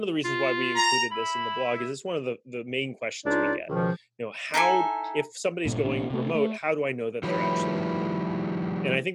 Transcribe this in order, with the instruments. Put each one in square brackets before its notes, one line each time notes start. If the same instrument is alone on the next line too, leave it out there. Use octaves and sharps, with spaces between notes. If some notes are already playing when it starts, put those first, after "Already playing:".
[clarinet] F4
[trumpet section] A#5
[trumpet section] E4 [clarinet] B5
[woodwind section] C#2 D4 D#4 F4 D5
C#2 B2 D#3 F3
[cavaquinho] D#4 E4 A4 G#5
[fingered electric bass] G1 A#2 D3
A1 A#2 C#4 D4
C3 A3
A3
[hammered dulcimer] A2 B4 [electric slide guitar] D#3 F3 G3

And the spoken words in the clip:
of the reasons why we included this in the blog is it's one of the, the main questions we get. You know, how if somebody's going remote, how do I know that they're actually working? And I think